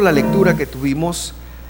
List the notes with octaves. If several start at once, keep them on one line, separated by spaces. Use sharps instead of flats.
D#3 F3 G3 A3 D#4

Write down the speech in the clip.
la lectura que tuvimos